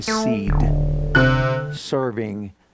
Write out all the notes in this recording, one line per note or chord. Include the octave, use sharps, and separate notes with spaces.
A3 A4
D#1 D3
C3 F#6